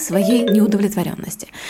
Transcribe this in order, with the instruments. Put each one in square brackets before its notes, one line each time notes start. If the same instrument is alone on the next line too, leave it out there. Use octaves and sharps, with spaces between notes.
[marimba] D5
E5
A#4
C#5
G#4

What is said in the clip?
своей неудовлетворенности.